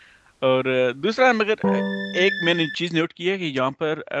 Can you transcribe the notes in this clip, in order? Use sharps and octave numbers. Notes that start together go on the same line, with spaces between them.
G3 B4 A#5 A6